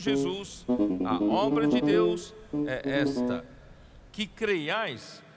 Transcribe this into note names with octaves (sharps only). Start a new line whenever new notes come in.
C#3
B2
G#2
F#2
F#2
F2
G#2
A2
C#3
D3
D3
B2
D3
F3
D3
C#3
D3
C#3
B2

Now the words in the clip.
Jesus: A obra de Deus é esta, que creiais